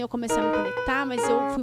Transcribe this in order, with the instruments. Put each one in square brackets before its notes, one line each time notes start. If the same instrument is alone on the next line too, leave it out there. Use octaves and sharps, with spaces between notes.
[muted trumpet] D#4 [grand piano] A#4
[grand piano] A#4
B4
B4
B4
A#4
[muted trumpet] C#4 [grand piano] G#4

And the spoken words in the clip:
eu comecei a me conectar, mas eu fui